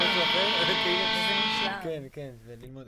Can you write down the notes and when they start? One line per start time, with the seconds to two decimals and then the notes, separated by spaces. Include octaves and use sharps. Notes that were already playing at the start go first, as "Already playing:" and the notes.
0.01 A3 A#4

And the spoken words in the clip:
במשהו אחר, זה כאילו... זה מושלם. כן, כן, וללמוד.